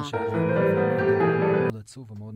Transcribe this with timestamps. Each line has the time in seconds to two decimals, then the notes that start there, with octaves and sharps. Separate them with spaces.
0.13 A2 A#4
0.34 E3 B4
0.49 C5
0.55 G3 B4
0.76 B3 C5
0.98 A2 G4
1.20 E3 G#4
1.41 G3 A4
1.54 B4